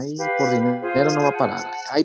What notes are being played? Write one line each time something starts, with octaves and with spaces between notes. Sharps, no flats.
G4 B4 F5
F4 G#4 C5
F#5 A5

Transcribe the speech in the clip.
ahí por dinero no va a parar, hay